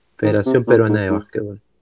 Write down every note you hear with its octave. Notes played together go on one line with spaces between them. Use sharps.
D#3
C3
A#2
G#2
G#2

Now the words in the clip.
Federación Peruana de Básquetbol.